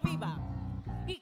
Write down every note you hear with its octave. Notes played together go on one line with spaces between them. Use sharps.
D#3 E3 B3
B1 F#2 A2 C3
A#1 G2 A#2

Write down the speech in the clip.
viva y